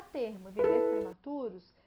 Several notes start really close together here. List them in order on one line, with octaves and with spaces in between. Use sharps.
B4 A4 E4